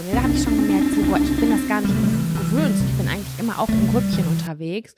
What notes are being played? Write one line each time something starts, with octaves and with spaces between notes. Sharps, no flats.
C2 C3 C4
D4
C4
D4
C4
D4
C4
D4
C2 C3 C4
D4
C4
D4
C4
G3
D2 C3 A3
G3
E3
E3
G3
D2 C3
D2 C3 A3
G3
E3